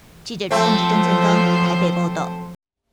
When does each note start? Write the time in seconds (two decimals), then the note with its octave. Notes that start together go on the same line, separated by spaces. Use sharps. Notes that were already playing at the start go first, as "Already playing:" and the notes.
0.51 F3 F#3 A3 C4 C5